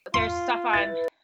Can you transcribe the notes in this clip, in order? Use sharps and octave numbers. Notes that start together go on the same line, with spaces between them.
F4 C6
E4 B4 A6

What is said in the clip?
There's stuff on